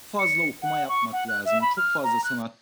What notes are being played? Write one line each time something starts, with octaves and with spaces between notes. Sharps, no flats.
C#7
F#5
C#6
F#5
F#6
E5
B5
F6
A#5
F#6